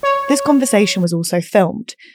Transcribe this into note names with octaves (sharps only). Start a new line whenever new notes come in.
C#5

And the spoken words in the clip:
This conversation was also filmed,